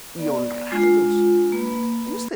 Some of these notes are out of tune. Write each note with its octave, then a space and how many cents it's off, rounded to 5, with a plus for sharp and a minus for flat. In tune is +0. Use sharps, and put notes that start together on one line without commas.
B3 -35 D5 +0
G#3 +0 D4 +0 F4 +10
A#3 -10 B4 +0 B5 +0